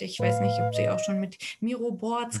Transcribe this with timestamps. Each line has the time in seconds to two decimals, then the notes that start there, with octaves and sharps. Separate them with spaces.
0.19 A2 B4 F5
0.73 D#5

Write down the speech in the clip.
Ich weiß nicht, ob Sie auch schon mit Miro-Boards mhm.